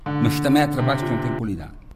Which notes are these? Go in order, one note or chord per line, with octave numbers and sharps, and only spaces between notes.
D3
C3
A#2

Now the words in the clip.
mas também há trabalhos que não têm qualidade.